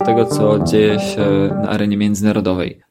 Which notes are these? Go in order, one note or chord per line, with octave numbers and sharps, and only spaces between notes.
G3 G4
D3
E2
G3
D3
G3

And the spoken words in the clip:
tego, co dzieje się na arenie międzynarodowej.